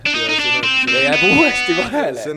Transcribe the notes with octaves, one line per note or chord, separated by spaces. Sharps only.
D4
D#4
D#4
D4
C4
C4
B3